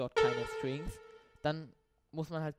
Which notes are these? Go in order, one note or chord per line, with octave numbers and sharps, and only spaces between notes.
A4 A#4